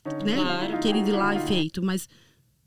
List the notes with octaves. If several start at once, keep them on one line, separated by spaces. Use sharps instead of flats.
D3 C#4 D#4
G3
F4
A#3 E4
D#4 F4
G4
D2 F#4 G#4
E4 F#4
D3
D#4 F4